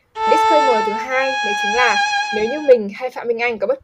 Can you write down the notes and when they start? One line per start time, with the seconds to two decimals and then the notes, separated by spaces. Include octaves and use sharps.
0.18 A4
1.17 G#5